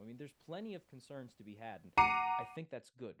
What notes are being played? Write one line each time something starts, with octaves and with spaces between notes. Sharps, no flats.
F#5 A#5 D6 C7 C#7 D#7